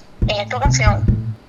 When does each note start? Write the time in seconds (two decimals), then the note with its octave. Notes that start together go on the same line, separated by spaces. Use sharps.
0.22 A2
0.65 C3
0.86 A2
1.08 A2